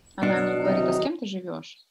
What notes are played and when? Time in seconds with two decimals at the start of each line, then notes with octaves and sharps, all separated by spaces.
0.23 B2 D4
0.63 E2 C3 D#3 F#3 D#4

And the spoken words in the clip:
она ему говорит, а с кем ты живешь?